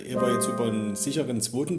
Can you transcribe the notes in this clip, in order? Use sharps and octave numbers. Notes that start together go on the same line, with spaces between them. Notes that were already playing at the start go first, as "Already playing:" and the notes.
G3 A3 C5 D#5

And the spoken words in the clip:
ehe wir jetzt über einen sicheren zweiten